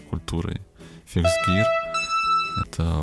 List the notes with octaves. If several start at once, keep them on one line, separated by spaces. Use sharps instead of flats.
E5
E6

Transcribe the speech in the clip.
культурой фиксгир. Это